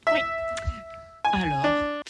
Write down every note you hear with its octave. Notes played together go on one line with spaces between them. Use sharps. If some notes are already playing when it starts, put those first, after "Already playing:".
E5
G#5
D4